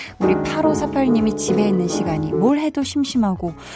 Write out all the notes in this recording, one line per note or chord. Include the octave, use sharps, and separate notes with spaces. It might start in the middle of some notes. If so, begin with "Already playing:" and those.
F#2 D#3 G#3 D4 F#4
D2 D3 G#3 D#4 F#4
D2 D3 G#3
D2 D3 F#3 B3 F4
D#3 G#3 D4 F4
D3 F#3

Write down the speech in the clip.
우리 8548님이 집에 있는 시간이 뭘 해도 심심하고